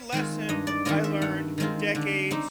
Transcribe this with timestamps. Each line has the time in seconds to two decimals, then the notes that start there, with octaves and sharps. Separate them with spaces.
0.12 D#3 G#3 C4 F4
0.49 G2 D#5
0.67 D5
0.85 D#3 G#3 C4 F4 D#5
1.04 E5
1.22 G2 F#5
1.58 D#3 G#3 C4 F4
1.95 D3
2.31 G3 C4 D#4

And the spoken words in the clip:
lesson I learned decades